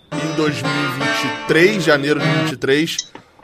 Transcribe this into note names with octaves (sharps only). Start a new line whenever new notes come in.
E2 D4
F3 A#3 C4
A3 C4 D4
D#2
D#3 F#3 A#3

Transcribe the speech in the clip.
em 2023, janeiro de 2023,